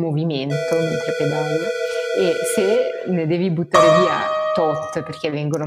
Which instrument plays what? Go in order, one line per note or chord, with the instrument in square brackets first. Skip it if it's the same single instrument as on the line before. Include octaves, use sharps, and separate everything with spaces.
[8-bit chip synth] A#4 B4 E5
[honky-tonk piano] D#5 C#6 D6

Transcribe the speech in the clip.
movimento mentre pedalo. E se ne devi buttare via tot perché vengono